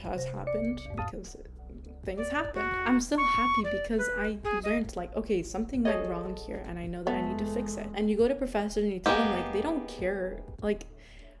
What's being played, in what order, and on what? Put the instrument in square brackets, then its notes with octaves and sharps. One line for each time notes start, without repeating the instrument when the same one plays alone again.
[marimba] C3 C5 A#6
[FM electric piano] D5 C#7
[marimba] E2 G#2
[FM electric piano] F5 A5 D#6
[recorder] D5
F#4
C#6
D5
B4
G#4
D#5
[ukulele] G#4 A4 C#5 D#5
[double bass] E2 G#3 [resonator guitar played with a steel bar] A3 [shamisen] B3
[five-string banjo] G#3 A#3 B3 G4